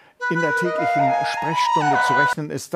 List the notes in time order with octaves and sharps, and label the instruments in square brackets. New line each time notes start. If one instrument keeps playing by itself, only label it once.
[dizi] B4
B4
A#4
D#5
F5
A#5
G#5
A#5
B5
A#5
F#5
B4